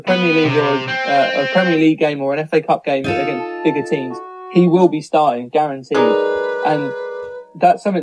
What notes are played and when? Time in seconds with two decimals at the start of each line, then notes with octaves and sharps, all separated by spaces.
0.07 B3
0.44 C3
0.88 C4
3.04 D#4 F4 A4
3.39 A5
4.11 F#4
4.74 D4
5.94 F#3 G#3 D#4 G#4 A#4 B4 D5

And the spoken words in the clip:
Premier League or uh, a Premier League game or an FA Cup game against bigger teams, he will be starting, guaranteed. And that's something